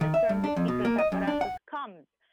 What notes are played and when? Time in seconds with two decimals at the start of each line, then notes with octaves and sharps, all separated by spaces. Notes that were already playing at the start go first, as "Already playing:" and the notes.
0.01 D#3
0.14 E5
0.29 G2
0.44 D4
0.56 F2
0.68 B2
0.85 A#3
0.98 D#5
1.12 F#2
1.27 D4
1.41 F#5